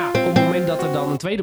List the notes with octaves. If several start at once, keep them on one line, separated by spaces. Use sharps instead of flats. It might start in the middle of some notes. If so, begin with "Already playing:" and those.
Already playing: F4
C4
C4
F#4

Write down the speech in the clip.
ja, op het moment dat er dan een tweede